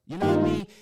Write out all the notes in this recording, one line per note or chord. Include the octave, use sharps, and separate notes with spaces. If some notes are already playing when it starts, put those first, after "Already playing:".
G2 D#3 A#3 G4
F4
D#4
F4